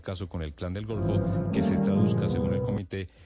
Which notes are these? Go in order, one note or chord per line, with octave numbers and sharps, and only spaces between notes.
G#1 G2 C#3 E3 F3
D#3 G3 A3 A#3 C#4
G2 A#2 D3 F3 G#3
C2 A#2 G3 B3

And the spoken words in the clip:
caso con el Clan del Golfo, que se traduzca, según el comité,